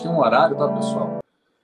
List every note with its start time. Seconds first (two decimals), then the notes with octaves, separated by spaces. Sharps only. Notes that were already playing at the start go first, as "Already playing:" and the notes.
Already playing: E3 A3 B3
0.11 C#3
0.32 C#3
0.51 C#3 G3 A3
0.70 C#3
0.90 E3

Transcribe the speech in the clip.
tem um horário, tá, pessoal?